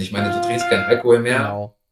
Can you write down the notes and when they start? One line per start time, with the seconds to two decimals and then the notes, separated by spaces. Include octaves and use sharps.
0.18 F4
0.61 F5